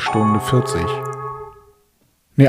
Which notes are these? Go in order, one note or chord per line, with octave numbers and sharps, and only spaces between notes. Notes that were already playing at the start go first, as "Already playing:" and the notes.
C3 G#4 F#5 G#5 A5 C#6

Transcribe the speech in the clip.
Stunde 40. Nee,